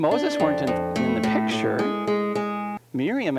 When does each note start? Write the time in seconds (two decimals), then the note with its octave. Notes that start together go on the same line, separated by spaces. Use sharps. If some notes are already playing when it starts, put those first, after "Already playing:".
0.11 D4
0.40 F2
0.67 F2
0.96 A3
1.23 A2
1.51 A2
1.79 G#3
2.07 G#3
2.35 G#3